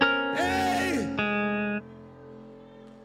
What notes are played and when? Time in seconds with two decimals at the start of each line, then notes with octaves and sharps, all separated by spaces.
0.01 C#4 A#4 F6
1.19 G#3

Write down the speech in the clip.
Ei!